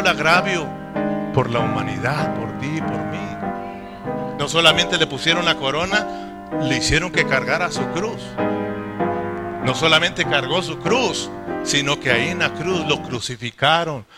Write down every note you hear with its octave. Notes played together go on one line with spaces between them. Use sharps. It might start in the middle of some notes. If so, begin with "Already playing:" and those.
Already playing: F2 D#3 G#3 C4 D#4
D#3 G3 C4 D#4
D#3 G#3 D4
F2 C3 D#3
G#2 D#3 G3 C4
G2 D#3 G#3
G3 B3 F4 B4
C3 D#3 G#3 B3 D#4
G3 D4 F4 G#4 B4
G3 B3 D#4
G3 D4 F4
D#3 B3 D#4
D3 G#3 B3
B2 G3 B3
G#2 G3 B3 D#4 G#4
G2 F3 B3 F4 G#4
B2 G3 C4
C3 F3 C4
G2 F3 B3 D4 G4
F3 C4 D#4 G4
G2 F3 G#3 B3
F2 D#3 G3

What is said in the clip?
el agravio por la humanidad, por ti y por mí. No solamente le pusieron la corona, le hicieron que cargara su cruz. No solamente cargó su cruz, sino que ahí en la cruz lo crucificaron,